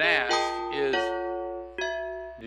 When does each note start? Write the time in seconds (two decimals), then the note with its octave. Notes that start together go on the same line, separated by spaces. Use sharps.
0.03 G#4 D#5
0.29 F4 A#4 G5 A5 B5 D#6
0.93 F4 A4 C#5 F#5
1.78 F#4 E5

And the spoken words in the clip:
ask is, "Do